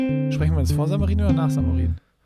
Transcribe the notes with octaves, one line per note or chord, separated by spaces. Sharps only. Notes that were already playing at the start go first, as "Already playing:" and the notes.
Already playing: C4
D3
E2
D3
E2
D3 C4
E2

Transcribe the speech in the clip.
Sprechen wir uns vor Samorin oder nach Samorin?